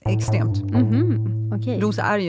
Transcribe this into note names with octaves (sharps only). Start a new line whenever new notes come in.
A2
A2
G2
A2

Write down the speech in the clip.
extremt. Mhm, okej. Rosa är ju